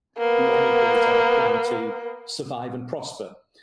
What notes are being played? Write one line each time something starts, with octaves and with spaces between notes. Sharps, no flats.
A#3 B3